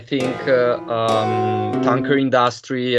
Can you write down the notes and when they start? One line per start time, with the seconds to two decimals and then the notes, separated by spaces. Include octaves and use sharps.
0.20 E3 F3
1.08 F#4 C5
1.73 C3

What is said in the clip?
think uh, um, tanker industry